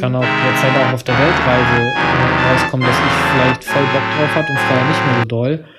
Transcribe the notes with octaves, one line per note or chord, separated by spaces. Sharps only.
C3 D#3 G#3 C4 E5
D#2 C#3 F#3 A3 F#5
G#5
E2 C3 D#3 F#3
A5
E2 C#3 F#3 A3 C4 C6
A5
A2 F#3 A3 C4 G#5
G#5
A2 F#3 C4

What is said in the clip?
kann auch jetzt halt auch auf der Weltreise herauskommen, dass ich vielleicht voll Bock drauf hat und Freier nicht mehr so doll.